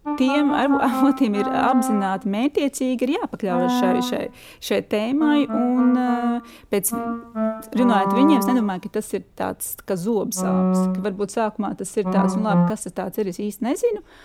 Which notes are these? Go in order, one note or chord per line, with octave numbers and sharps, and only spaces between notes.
D4
C#4
D4
C#4
C4
C4
B3
A#3
A3
A#3
A#3
A#3
A3
G3
F#3
F#3
G3
F#3
F3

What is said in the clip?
tiem avotiem ir apzināti mētiecīgi, ir jāpakļaujas šai, šai, šai tēmai. Un, uh, pēc runājot ar viņiem, es nedomāju, ka tas ir tāds kā zobsāpes. Ka varbūt sākumā tas ir tāds, un labi, kas tas ir, es īsti nezinu.